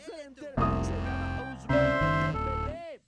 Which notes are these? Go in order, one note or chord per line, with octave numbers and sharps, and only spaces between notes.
F1 C2 D#6
G5
C#2 C3 C#4 C5 D5 E5 C6
F#1 D#3
D1 A4